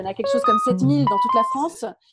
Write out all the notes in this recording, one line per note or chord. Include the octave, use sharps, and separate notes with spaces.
C#5
D#6
F#3
C#3
B5
C6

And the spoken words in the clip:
en a quelque chose comme 7000 dans toute la France.